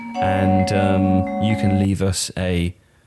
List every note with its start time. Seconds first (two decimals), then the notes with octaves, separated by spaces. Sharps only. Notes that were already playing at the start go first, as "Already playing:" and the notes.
Already playing: A#3
0.15 C#4 C#5 F#5
0.37 G#3
0.59 G#3
0.82 C#4
1.04 C#4
1.27 G#3
1.50 G#3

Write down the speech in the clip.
and um, you can leave us a